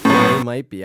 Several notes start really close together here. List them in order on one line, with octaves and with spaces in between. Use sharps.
A2 F#2 B3